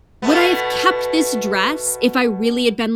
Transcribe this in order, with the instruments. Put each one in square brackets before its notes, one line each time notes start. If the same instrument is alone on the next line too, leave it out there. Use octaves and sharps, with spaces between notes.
[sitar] B2 A3 B3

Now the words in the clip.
would I have kept this dress if I really had been